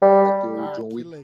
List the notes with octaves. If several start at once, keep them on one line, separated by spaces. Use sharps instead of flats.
G3